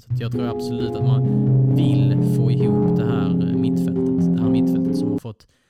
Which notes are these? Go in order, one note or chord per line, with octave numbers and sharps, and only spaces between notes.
B2
B3 F4 G#4
B2
B3 F4 G#4
C3
F3 G#3 D4 G#4
C3
F3 G#3 D4 G#4
C3
F3 G#3 D4 G#4
C3
F3 G#3 D4 G#4
F3
C4 G4
F3
C4 G4
F3
C4 G4
F3
C4 G4
G3
D4 G#4